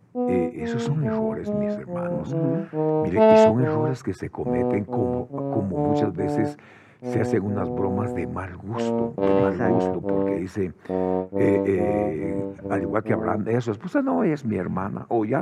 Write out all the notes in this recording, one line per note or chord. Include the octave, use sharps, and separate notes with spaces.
B3
A#3
A3
G#3
F3
E3
D#3
A3
D#3
B2
B2
C#3
D3
D3
B2
B2
A#2
G2
F#2
G2
F#2
G2
G#2
G2
G2
A2